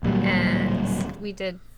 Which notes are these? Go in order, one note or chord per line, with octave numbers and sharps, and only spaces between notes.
D1 A#2 F#3 G3